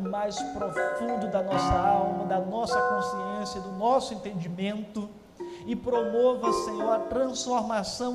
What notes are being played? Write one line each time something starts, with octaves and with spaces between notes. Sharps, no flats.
A#4
C#4 F#5
A#4
F#4 C5 D5 F5 F#5
F#5
C#3 F3 F#5
B4 F#5 C6 F#6
F4
A#4 D5 C#6
F4 G4 A4 G5 C6
D4 E4 C#5 E5 D#6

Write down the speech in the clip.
mais profundo da nossa alma, da nossa consciência, do nosso entendimento e promova, Senhor, a transformação